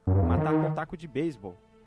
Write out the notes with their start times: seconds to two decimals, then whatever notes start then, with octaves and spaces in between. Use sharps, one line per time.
0.07 F#2
0.15 G2
0.22 E2
0.30 F2
0.37 D#3